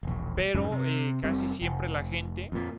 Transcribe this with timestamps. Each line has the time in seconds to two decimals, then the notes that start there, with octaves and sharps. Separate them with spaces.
0.03 E1 A#1
0.54 F2 G#2 C#3 F#3
0.72 C3
1.23 F#1 G3 C4
1.61 F1
2.52 F2 A#2